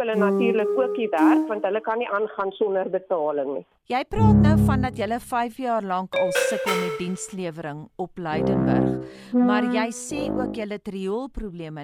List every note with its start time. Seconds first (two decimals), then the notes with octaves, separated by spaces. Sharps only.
0.14 G3
0.61 G#4
1.19 D#4
4.15 C#2 G#2
6.13 C#5 D7
6.35 B4 C5
6.66 A4 A#5
8.32 C2
9.33 B3
10.10 G#1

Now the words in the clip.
hulle natuurlik ook die werk want hulle kan nie aangaan sonder betaling nie. Jy praat nou van dat jy 5 jaar lank al sukkel met dienslewering op Leidenburg, maar jy sê ook jy het rioolprobleme.